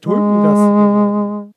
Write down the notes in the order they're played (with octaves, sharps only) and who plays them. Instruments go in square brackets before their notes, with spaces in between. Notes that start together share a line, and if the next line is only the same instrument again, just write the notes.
[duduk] G#3